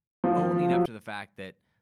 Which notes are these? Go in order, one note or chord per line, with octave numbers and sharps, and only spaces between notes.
F3
F#3